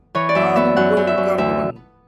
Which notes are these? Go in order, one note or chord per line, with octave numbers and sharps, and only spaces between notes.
E3 C#5
D5
F#2 E5
B3 E5
F#2 F#5
F#2
E5
F#2
D2 E5